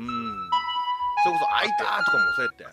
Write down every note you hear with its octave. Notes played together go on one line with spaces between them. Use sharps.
E6
B5
G#5
F6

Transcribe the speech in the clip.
ん。それこそ「開いた!」とかもそうやってん。